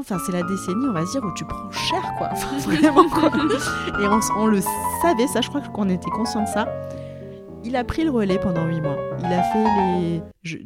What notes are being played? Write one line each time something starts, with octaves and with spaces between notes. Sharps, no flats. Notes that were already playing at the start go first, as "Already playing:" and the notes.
C#4 D6 E6
A2 D#6 F6
A3 D6 E6
E6
G2 C#6 D#6
A#3 C6 D6
G2 C6 D6
F1 A#5 C6
A5 B5
F1 G5 A5
F5 G5
G3 G5 A5
B1
E3 G#5 A#5
E1 A5 B5
F6
A3 D6 E6
F#6
E2 D#6 F6
C4 D#6 F6
C6
B5 C#6
D#2
B5 C#6
G#3
A5 B5
F2
B5
A#5
F#3 A5 B5
F1
A#3
F2
C6
A3 B5 C#6
F#5 G#5
F#2 F5 G5
D#5 F5
E5
F#1 C#5 D#5
F#1
G3
E2
A3
D2
F#3 C#5
F1 C5
G3 C#5
C#5
C2
F#5 G#5
A#3 F5 G5
G5 A5
F2 G#5 A#5
G5 A5
G#3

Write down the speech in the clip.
Enfin, c'est la décennie, on va dire, où tu prends cher, quoi. Enfin, vraiment, quoi. Et on, on, le savait, ça, je crois qu'on était conscient de ça. Il a pris le relais pendant huit mois. Il a fait les,